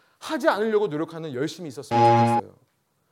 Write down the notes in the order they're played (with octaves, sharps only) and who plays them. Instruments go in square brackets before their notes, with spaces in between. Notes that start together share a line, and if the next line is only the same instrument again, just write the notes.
[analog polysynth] A#2 [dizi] G#5